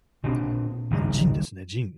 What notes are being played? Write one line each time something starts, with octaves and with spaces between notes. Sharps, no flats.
A#2 C4 D4
G#1 C#2 D#3 G3